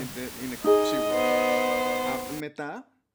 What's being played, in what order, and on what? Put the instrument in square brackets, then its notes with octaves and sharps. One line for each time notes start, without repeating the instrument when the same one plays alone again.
[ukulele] D#4 G#4 [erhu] D#5
[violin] B3 C5